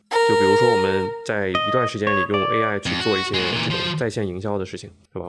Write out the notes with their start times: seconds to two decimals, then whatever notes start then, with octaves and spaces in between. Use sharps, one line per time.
0.10 A#4
1.55 D#5
2.07 C#5
2.34 D5
2.86 F2
3.00 F#4
3.34 G#3 F#4
3.52 A#2 E3
3.71 F3 C5